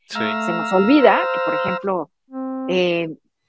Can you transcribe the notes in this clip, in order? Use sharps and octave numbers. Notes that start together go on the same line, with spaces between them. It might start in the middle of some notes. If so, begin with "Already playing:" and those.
A3 F5 A#5 E6
C5
C4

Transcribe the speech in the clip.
se nos olvida que, por ejemplo, eh,